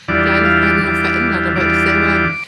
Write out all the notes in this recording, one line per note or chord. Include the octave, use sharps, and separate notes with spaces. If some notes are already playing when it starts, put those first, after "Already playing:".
E2 E3 G3 D4 F4 D5
D5
F5
D6
E2 E3 G3 D4 F4
E2 E3 G3 D4 F4 D6